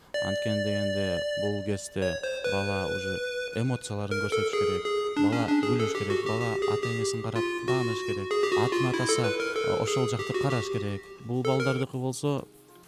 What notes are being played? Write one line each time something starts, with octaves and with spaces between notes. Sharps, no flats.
D5
C#5
C5
B4
A#4
A4
G#4
G#4
D4
C#4
D4
G#4
A4
G4
F#4
G4
G4
G#4
G4
F4
F#4
G#4
G4
F#4
F4
E4
A4
B4
A#4
A4
G#4
G4
F#4
G4
A4
A#4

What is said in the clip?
Анткени дегенде бул кезде бала уже эмоцияларын көрсөтүш керек бала күлүш керек бала ата энесин карап тааныш керек атын атаса ошол жакты караш керек. Бул балдардыкы болсо